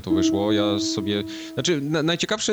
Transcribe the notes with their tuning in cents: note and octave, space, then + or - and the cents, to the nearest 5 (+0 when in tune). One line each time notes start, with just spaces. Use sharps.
E4 -35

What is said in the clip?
to wyszło. Ja sobie. Znaczy, na, najciekawsze